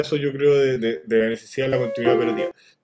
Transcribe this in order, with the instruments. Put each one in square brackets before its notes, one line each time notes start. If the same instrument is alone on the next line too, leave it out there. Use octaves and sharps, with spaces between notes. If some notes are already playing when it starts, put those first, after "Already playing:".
[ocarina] C#5
[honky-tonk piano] F4 G4 [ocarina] A4
[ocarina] E4
C5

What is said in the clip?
eso, yo creo, de, la necesidad de la continuidad operativa.